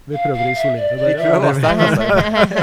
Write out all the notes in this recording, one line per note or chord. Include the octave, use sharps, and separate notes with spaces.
F5
F5
E5
D5
D5
E5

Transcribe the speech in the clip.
Vi prøver å isolere De dere. prøver å stenge seg.